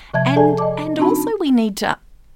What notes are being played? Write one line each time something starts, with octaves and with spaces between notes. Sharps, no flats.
C3 F3 E5 A5 G#6
G#4 A4 D5 G#5 A5
D#5 A5 D6
C4 D4 D#4 F#4 A5 B5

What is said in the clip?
and and also we need to